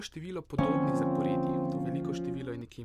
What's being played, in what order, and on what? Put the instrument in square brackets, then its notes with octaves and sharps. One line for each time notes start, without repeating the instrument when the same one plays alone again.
[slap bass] D3 E3 A#3 [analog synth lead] F3 [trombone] C4 [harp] C#4